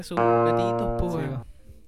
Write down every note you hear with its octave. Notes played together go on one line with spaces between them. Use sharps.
A#2